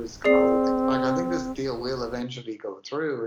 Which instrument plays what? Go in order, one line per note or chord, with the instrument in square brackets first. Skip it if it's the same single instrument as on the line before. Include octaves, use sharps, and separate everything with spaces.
[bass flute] C4 [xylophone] G#4 D5 C7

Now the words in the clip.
is going to hold things back. I think this deal will eventually go through.